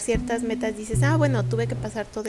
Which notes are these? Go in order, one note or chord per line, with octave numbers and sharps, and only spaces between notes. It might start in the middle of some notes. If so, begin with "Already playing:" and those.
B3
B2